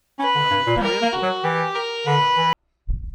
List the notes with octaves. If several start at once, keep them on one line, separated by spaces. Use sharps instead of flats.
C#4 B4
D3
G2
A#2
A#3
G3 A#4
A#3
F#4
F#3
E3 G4
A#4
D3 B4
E3